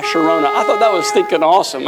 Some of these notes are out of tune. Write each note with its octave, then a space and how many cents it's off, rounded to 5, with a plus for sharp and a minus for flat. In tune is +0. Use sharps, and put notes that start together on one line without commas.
G#4 +5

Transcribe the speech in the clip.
Sharona. I thought that was thinking awesome.